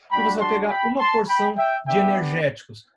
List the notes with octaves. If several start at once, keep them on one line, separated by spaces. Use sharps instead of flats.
G3 D4 F#4 G5 B5
A5 C6
G5 B5
A5 C6
G5 B5
E5 G5
B3 D4 G4 E5 G5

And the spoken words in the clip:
E você vai pegar uma porção de energéticos.